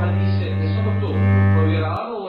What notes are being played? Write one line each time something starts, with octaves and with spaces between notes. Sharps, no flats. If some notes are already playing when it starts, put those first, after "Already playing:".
Already playing: G2
G2
G2